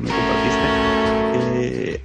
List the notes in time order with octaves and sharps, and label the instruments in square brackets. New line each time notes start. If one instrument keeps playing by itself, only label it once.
[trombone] A3 [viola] C#4 [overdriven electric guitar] F#4 A#4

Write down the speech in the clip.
me compartiste eh,